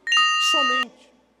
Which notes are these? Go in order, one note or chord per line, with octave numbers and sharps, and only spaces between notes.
D#6 A#6 F7